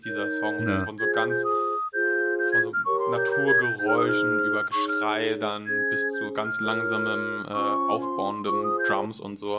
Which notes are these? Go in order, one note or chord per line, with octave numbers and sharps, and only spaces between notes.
D#4 A#4 C#5 G6
F4 G#4 C5 G#6
G6
G6
D#6
F4 G#4 C5 G6
G6
G#6
F6
G4 A#4 C#5 C#6
C6
G6
G6
G#6
G6
D#4 G#4 C5 G6
F6
D#6
F6
D#4 G#4 C#5 C#6
F6
C#4 G#4 C5 G#6
G6
F6
F4 A#4 C#5
C#4 F4 C5 C#6
C6
F4 G#4 C5 C#6
D#6
G6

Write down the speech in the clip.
dieser Song. Ja. Von so ganz, von so Naturgeräuschen über Geschrei dann bis zu ganz langsamem, äh, aufbauendem Drums und so.